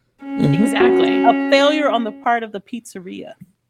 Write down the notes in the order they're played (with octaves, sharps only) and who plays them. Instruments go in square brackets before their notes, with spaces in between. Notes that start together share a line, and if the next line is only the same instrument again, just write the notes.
[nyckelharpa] C#4
[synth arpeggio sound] F#4